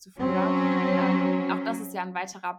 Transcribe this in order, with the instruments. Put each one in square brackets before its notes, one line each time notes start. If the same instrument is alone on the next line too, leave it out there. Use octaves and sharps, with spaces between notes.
[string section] F#3 C#4 [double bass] C4